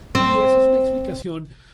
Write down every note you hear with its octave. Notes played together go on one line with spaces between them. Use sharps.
C4